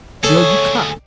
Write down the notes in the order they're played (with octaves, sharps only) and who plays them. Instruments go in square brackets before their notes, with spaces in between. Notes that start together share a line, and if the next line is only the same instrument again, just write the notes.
[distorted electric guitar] D2 G#4 [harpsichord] A4 [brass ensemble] C#5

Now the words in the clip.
只要一看，